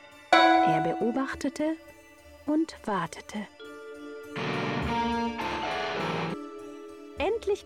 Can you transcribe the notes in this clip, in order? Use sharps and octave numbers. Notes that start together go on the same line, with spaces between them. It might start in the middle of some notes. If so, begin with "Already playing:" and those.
E4 F#5
B2 D3 F#3 G3 A#3
A#3 A#4 A#5
D#4 F4 A4 C5 A5
G#4 D5 E5 F#5
E3 F#3 G3 G4 A#4 C5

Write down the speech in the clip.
Er beobachtete und wartete. Endlich